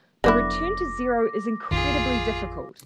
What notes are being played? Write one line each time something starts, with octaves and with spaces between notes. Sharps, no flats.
F1 D3 F#3 B3 E4 D6 A#6
A1 F2 D#3 F4 G#4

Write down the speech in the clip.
The return to zero is incredibly difficult.